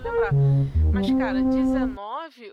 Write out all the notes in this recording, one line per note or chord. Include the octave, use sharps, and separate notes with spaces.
A#4
C#3
D#2
G3
C4
C4